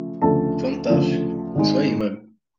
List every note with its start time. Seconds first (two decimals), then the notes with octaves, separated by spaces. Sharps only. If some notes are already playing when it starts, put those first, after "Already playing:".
Already playing: C#3 F3 A3
0.22 D2 C#3 F3 A3 A4 A5
0.88 D2 C#3 F3 A3
1.55 G#1 G#2 G#3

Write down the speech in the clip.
Fantástico. Isso aí, mano.